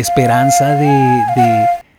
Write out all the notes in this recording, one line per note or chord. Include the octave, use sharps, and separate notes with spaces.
F5
G#5
F5
F#5
F5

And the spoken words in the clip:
esperanza, de, de,